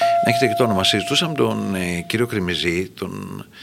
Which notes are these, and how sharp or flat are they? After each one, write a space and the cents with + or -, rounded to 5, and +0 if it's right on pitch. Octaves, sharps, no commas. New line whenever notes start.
F5 -30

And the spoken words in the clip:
να έχετε και το όνομα. Συζητούσα με τον ε, κύριο Κρυμιζή, τον